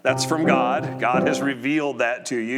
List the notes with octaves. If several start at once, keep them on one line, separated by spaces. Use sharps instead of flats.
C3
E3 G3 C4 F#4
C3
E3 G3 C4 F#4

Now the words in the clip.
That's from God. God has revealed that to you.